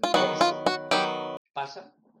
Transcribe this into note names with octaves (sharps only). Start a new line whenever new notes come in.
F4
D#3 F#3 B3 F#4
F4
F#4
D#3 F#3 B3 G4